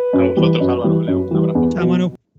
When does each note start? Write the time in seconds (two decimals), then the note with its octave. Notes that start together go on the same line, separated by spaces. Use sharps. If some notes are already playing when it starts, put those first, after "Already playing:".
Already playing: B4
0.13 F#2
0.37 E3 G3
0.60 F#2
0.84 E3 G3
1.08 F#2
1.31 E3 G3
1.55 E2
1.79 B2 F#3